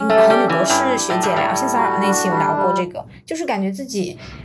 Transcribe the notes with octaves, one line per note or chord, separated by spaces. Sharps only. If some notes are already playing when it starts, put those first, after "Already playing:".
Already playing: C#4
A3
G4
G3
C#4
E3
G2 E4
G4
A2
G2 G3
A2
G3
F#4
D4
G3
G3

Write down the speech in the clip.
和女博士学姐聊性骚扰那期有聊过这个，就是感觉自己。